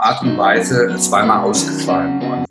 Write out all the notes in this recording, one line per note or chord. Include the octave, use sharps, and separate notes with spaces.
F#2 F#3 D#4
F#2 F#3 B3
F#2 F#3 B3
B2 G#3 B3
D#3 F#3 C#4
C#3 F#3 C#4 F#4
C#3 B3 F#4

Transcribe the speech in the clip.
Art und Weise zweimal ausgefallen. Und Und